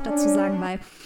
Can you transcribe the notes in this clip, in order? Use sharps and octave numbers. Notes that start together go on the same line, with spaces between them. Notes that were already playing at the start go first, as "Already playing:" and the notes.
Already playing: C#4
D4
D4